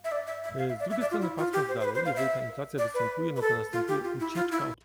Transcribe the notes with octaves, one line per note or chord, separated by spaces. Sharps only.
E5
D5
E5
E5
F5
E5
D5
E5
D5
F4
E4
F4
G4
C5
C5
B4
C5
F5
E5
D5
B4
B4
A4
F4
G4
F4
E4
F4
E4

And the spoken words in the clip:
E, z drugiej strony, patrząc dalej, jeżeli ta inflacja występuje, no to następuje ucieczka od